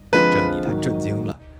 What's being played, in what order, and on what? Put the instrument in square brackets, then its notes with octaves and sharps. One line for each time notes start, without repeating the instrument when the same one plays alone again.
[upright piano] D3 F3 G#3 C4 F4 [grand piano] B4
[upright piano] G#2 D#3 F#3